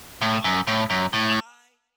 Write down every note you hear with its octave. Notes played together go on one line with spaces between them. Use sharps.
A2
F#2
A2
F#2
A2